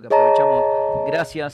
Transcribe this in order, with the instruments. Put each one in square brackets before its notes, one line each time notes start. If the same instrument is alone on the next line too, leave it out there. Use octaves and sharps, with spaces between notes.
[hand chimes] G#4 C#5 D#5 A5 A#5